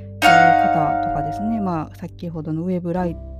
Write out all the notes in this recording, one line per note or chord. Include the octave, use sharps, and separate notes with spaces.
D#4 C#5 F5 F#5